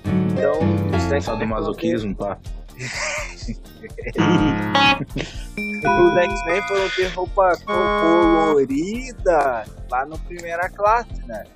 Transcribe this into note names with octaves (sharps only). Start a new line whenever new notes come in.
G#2 D3 F#3
C5 D5 D#5
G2 C#3 E3 A3 D4 F4
F2 E4 A4 F5 G#5
G#5 A5
G#2 F3
C#4
G#3 D7
G#3 F4 G4 F5 B5 F#6 D#7
D#6 C7
G#3 C#6